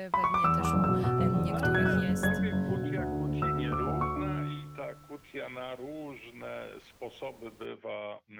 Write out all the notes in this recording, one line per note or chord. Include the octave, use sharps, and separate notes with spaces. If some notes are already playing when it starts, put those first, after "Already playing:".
B5
C#6
D6
E2 E6
E2
D6
F#1
B2 E6
B2
F#1
E2
E2
B2 F#6
F#1 G#6
F#6
F#1
F#1
F#1 G#6
F#1
F#1
B2
D3
D2
D3
D2
D2 E6
D3
D2 D6
D2
D2 C#6
D3